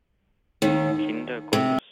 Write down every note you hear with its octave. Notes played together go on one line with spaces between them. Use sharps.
D#2 D#3
C3